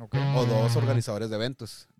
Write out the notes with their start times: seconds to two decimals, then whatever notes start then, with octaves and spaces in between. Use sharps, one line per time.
0.14 C#3
0.41 B2
0.67 A#2